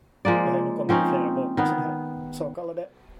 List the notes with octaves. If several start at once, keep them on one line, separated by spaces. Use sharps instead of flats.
F3 G#3 A#3 D5
F3 C4 C#4 D#4
D#3 B3